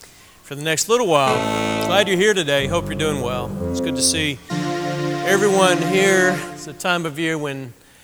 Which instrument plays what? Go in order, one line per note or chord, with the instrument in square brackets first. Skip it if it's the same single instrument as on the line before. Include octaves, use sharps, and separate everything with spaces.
[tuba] A1 [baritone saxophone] A3
[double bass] G1
F2
[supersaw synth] D3 F3 F4 A#6